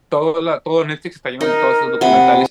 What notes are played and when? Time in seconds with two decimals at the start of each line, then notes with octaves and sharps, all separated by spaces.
1.41 D#4 A#4
2.01 C3 F#5 B5